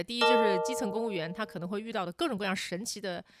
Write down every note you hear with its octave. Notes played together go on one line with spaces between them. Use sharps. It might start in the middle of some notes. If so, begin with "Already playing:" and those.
A#4 D#5 A5 D6 F6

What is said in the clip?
第一就是基层公务员他可能会遇到的各种各样神奇的